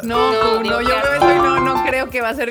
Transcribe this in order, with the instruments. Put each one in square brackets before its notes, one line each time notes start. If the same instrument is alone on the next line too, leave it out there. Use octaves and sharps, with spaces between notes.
[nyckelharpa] A4 [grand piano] D6
[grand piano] E6
F6
E6
F6
[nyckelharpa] F4 [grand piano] G5
[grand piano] D6
C6
A5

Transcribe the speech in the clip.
no, No, Dios, no, yo veo eso y no, no creo que va a ser